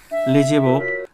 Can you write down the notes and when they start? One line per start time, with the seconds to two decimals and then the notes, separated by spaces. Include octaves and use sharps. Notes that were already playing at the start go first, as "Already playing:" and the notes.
0.11 D4 E5
0.65 F4 A#4
0.80 F#4 C#5 F6 B6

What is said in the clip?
le llevó